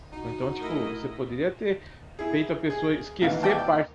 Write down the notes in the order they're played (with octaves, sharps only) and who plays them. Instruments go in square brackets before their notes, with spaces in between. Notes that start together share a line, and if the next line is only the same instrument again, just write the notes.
[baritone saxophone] D#4 [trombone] F#4
[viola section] A3 E4 D#5 [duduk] A#4
[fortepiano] E4 G#4
G#4
D#2 E3 F5
D5 E5 G5 A5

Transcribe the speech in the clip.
Então, tipo, você poderia ter feito a pessoa esquecer parte